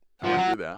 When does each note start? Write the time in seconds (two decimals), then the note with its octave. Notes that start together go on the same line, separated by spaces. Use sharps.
0.23 F3 F#5
0.37 F#3